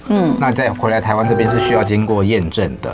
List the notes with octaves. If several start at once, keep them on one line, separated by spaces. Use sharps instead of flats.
B3
B1 C3 A#4 G5
F#4 E5 G5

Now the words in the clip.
嗯，那再回来台湾这边是需要经过验证的。